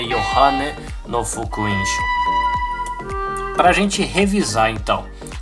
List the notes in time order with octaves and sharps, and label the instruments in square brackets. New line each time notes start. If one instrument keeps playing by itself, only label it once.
[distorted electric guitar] G4
[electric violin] B5
G4